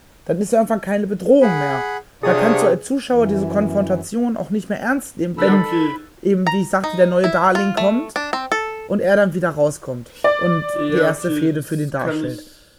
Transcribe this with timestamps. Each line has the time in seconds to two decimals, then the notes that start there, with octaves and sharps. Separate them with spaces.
1.42 G#4 F#5 B5
2.23 C3 D4 F4 G#4 C#5 D#6
3.10 F#2 E3
5.38 A4 B5 E6 F#6 A6
6.47 A#5
6.84 D#4
7.24 E4
7.55 F4
7.77 A3
8.16 D4
8.33 C4
8.52 A4
10.24 D5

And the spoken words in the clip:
dann ist er irgendwann keine Bedrohung mehr. Da kannst du als Zuschauer diese Konfrontation auch nicht mehr ernst nehmen, wenn ja, okay. eben, wie ich sagte, der neue Darling kommt und er dann wieder rauskommt und ja, die erste okay, Fehde für den darstellt.